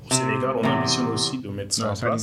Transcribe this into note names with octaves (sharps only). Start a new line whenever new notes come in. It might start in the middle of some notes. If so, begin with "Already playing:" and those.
C3
E2 C3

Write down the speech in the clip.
Au Sénégal, on ambitionne aussi de mettre ça Non, en ça place.